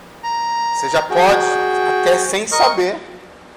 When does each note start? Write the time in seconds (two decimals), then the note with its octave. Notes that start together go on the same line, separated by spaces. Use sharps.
0.23 A#5
1.10 F#4 G#4 G5
2.52 A#4 D#5 C#6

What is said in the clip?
Você já pode, até sem saber,